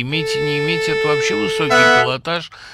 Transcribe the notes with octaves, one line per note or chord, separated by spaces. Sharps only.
A4
B3 E5 F#5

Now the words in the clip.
Иметь и не иметь– это вообще высокий пилотаж.